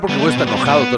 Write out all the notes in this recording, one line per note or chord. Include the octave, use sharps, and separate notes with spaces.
G3 B3
A3
B2 B3
C4
G3 B3
C4
A2 B3